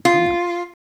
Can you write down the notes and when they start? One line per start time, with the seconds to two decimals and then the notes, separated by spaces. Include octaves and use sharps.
0.05 F4